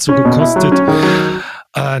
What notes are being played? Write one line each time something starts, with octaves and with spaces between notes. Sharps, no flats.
C#4
B2
E4
F#3
C#4
D#3
F#3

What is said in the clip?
so gekostet äh,